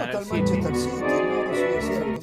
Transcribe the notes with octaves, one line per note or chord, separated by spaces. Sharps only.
E2 A2 G3 B4
D3 B3 F#4
C4 D#4 F#4 G#4 D5
D4 F#4 B4 D5 E5
D2 A3 A#4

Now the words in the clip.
No, está el, Manchester City. no, sí, es cierto.